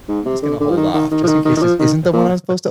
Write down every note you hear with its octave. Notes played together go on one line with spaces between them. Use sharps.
G#2
C3
D3
D3
F3
D#3
D#3
D#3
F3
D#3
D#3
D#3
F3
D#3
A#2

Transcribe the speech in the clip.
I'm just gonna hold off just in case this isn't the one I'm supposed to